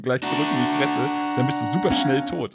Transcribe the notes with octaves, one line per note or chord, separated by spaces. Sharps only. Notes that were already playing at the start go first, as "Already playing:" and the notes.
D4 F#4 F#5 A#5
C#4 F5